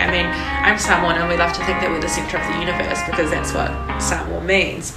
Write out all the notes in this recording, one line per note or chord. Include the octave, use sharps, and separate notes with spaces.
F3 C4 D#4
C#4
F3 C4 D#4
G4
F3 G#3 C#4 F4
D#4
F3 G#3 C#4 D#4
F4
F4
C#3 F3 A#3 G4
C#3 G#3 C4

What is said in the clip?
I mean, I'm Samoan, and we love to think that we're the center of the universe because that's what Samoa means.